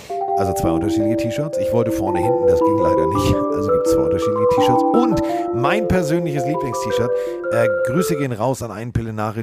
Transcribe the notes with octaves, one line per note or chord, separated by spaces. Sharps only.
G4 F5
G5
G4 F5
D5 G5
E4
E4
D5
D5
D5
C5
C5
E4
F4 A5
G5
B4 A5
B4
E4 B5
C5
G4
D4 D6
D5
A4
B4 E6
E4
B4
B4 D6
B4 C6
B5
D4 G5 A5
E4 G5
E4 E6
D5 A5
F4 F5
F4
C5
A4
C5
F4
C5 F5
G4 B5
C5 D6
B4 G6
D5
F4
C5 F6
E6
C5 F6
C5
A4 E6